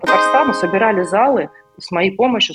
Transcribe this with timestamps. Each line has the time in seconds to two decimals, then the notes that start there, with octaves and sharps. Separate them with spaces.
0.07 D#4 G#4 C5 D#5